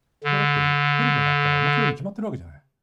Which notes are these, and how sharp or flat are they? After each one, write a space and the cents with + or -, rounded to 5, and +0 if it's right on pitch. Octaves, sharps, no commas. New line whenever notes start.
D3 -20